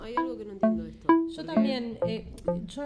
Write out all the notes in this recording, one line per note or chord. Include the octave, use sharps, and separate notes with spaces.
E4
A3
E4
A3
F3
F3